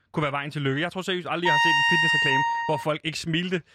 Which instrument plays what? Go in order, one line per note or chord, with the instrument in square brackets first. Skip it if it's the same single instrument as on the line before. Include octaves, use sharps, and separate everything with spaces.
[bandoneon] A#5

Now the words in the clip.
kunne være vejen til lykke. Jeg tror seriøst aldrig, jeg har set en fitnessreklame, hvor folk ikke smilte.